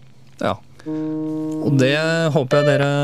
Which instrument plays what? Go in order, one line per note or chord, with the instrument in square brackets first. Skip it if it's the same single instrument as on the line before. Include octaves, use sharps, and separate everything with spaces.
[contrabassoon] D#3
[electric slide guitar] D5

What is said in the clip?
Ja. Og det håper jeg dere